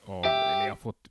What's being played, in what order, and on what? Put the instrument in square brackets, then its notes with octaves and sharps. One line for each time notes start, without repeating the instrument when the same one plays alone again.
[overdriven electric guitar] G4 [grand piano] E5